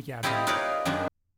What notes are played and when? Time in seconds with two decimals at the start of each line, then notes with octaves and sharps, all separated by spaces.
0.23 C4 E4 G4 A4 D#5 F5
0.47 D#4 F4 A#4 B4 C#5 D5
0.85 F#2 D#3 G#3 D4 D#4